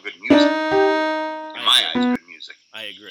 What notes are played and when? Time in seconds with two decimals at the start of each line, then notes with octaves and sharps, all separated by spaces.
0.30 D4 D#4
0.71 G4
1.95 B3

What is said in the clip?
good music in I my agree. eyes good music I agree.